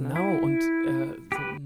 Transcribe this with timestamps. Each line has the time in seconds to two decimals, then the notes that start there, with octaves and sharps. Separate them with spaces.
0.16 E4
1.32 G4 B4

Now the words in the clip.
Genau, und äh, so,